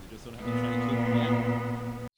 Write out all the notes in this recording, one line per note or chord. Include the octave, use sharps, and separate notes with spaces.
A#2 B3